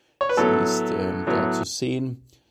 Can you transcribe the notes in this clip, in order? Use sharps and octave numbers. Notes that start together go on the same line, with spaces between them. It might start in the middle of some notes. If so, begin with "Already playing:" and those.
C#5
B4
A2 F#3 B3 A4
A2 F#3 B3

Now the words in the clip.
Sie ist ähm, dort zu sehen,